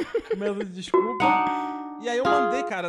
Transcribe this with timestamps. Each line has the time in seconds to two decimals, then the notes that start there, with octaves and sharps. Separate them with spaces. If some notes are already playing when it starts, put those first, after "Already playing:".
0.94 F#4
1.20 D4 D#4 F#5
2.25 F4 G#4